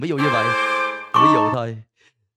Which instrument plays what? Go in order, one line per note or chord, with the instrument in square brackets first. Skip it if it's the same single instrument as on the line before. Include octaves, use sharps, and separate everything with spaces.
[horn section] A2 G#3 C5 [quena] D6
[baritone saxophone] D#4 [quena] A5 [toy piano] C#6 D6